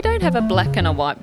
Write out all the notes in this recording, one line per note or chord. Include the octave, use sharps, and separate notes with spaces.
D#2
F3
A3
A2
C#3
F#2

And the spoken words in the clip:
don't have a black and a white